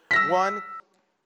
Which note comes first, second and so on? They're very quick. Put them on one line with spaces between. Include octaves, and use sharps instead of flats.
B6 A#6 E6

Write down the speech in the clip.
one